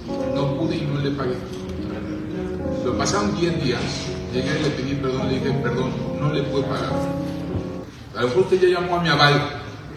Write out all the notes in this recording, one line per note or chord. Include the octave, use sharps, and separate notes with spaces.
F#3 C#4
C4
C#4
F#3
G#2
G#2
F#3
F#3
G#2
D#3
F#3
C#4
G#2 C4
G#2
D#3
F#2
C#3
F#3
F#2 C4
F#2
C#3
F2 G#3
A#3
C#3
A#3
F3
A#3
F2 C4
F2
C4
C#3
F2 C#4
D#3
F#3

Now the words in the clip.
no pude y no le pagué. Pero pasaron 10 días, llegué y le pedí perdón, le dije, perdón, no le pude pagar. A lo mejor usted ya llamó a mi aval,